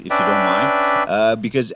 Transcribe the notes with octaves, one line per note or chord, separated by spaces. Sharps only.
C#4 D4 B4 D5 E5 G5